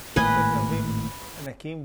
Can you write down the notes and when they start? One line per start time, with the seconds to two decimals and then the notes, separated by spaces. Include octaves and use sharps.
0.16 G#1 A2 A#3 B4 D#5 G#5